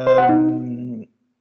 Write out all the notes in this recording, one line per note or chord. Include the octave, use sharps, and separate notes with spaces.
C5
F#5
D#4